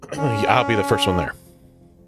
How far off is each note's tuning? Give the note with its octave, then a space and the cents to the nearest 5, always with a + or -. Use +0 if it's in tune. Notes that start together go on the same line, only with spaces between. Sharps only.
C#4 +20